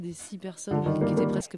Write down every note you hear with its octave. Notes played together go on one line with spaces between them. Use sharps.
D3 F3
D#3 G3
G3 A#3
G3 A#3